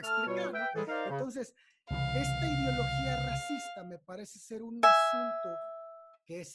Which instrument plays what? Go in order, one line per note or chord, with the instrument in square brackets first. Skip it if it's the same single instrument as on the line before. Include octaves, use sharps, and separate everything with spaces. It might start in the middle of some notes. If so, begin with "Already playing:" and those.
[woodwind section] A3 A4 A5 F6
B2 G3 F4 C#5
B4 E5 G5
A2 E3 G3 G#3 G#4 A4
D#4 A#4 C5 D5 F5
C#3
[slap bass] C2 C#3 E3 [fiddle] F5
[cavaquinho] E5 G#5